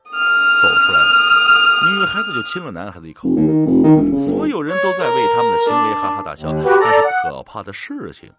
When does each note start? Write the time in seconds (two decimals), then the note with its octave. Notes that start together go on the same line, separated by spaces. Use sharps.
0.11 D#6 F6
3.23 F1
3.36 D#2
3.48 D#3
3.65 F1
3.83 D#3
3.96 E1
4.12 C#3
4.27 G1
4.70 C#5
5.03 A#4
5.69 D4
6.38 D#2
6.65 F#4 G4 B4
6.81 A4 D5 A#5
7.05 F#5